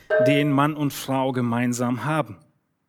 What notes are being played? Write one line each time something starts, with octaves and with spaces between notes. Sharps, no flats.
A4 D#5 G6